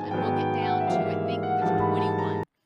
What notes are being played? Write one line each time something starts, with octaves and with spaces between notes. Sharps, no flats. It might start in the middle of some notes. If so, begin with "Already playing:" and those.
Already playing: G#2 D#3 F#3 B3 G#5 A5
G#2 D#3 F#3 B3 G5
G5
F#5
E5
G#2 E3 G3 A#3 F5
E5
F5
F#5
G#2 E3 G3 A#3 A5
B5
A5
A#5